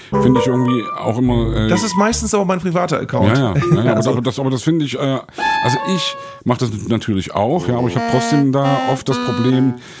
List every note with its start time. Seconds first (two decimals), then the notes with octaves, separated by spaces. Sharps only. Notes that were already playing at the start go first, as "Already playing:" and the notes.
0.12 C#2 G#3 G4 B4 B5
0.35 A#4 B4 D5 A#5
0.68 D6
1.27 G#1 C3
1.75 A#5 B5
2.12 D2
3.13 C#5
3.30 F6
3.62 F4
3.86 E5
5.40 G#5 A5
5.80 C#5
7.56 F2
7.77 F2
7.97 A#3
8.64 C4
9.10 B3
9.52 B2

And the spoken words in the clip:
finde ich irgendwie auch immer. Äh, Das ist meistens aber mein privater Account. Ja, ja, ja, ja Also- aber, das, aber das finde ich, äh, also ich mache das natürlich auch, ja, aber ich habe trotzdem da oft das Problem,